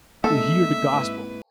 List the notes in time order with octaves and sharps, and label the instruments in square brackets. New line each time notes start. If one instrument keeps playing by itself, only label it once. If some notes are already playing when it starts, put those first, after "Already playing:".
[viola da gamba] G#3 D#4 [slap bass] A#3 C4 [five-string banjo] A4 [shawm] E5
[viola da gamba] G#2 E4 B4